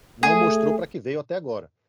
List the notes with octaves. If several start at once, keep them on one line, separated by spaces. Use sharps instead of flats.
A3 G#4